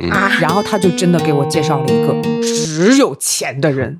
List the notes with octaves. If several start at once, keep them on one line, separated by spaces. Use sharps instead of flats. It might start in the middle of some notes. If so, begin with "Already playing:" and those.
B3
A4
B3
D#3
D#3
A#3
A#3